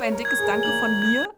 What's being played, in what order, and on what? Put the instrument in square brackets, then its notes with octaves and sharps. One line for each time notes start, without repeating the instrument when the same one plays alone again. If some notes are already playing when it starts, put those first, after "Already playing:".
Already playing: [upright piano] C#5
A#4
[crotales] G#6
[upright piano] G#4
A#4
G#4
[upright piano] A#3 [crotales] F#7
[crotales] G#6